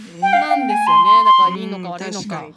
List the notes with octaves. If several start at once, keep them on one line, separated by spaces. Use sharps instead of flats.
G5
F5
G5
G#5
C6
C6
C6